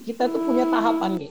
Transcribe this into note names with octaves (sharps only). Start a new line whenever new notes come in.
E4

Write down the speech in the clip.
kita tuh punya tahapan Ki.